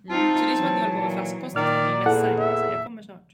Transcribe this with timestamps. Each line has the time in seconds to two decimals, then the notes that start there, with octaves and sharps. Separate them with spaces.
0.10 C4 D#4 F4 A5
0.55 E3 F#3
0.95 A#2
1.56 A#2 D#3 D5 F6
2.06 E2 E4 A4 F#5
2.39 E5